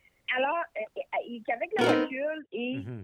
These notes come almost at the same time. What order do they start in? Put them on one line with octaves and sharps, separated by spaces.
B3 A#4 F#4 C4 D#4